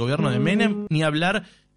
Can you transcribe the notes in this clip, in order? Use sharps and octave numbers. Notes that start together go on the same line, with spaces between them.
G#3